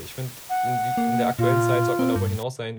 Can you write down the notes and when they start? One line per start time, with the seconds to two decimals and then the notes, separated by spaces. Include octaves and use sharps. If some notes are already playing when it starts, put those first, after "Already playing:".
0.50 F#5
0.97 A#3
1.39 A#2 F4
1.99 C4
2.16 G2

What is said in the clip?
Ich finde, in, in, der aktuellen Zeit sollte man darüber hinaus sein.